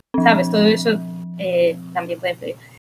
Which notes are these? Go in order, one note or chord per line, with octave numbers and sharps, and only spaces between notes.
F3 C4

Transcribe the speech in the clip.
¿sabes? Todo eso eh, también puede influir.